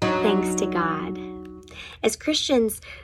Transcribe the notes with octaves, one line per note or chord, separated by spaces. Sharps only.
F#3 D4 D#4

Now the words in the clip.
thanks to God. As Christians,